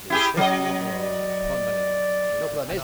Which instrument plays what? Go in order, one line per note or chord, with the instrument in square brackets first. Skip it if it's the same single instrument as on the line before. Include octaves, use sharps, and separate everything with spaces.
[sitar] E4 G4 G#4
[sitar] F#3 D#5 [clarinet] C#4
[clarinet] D5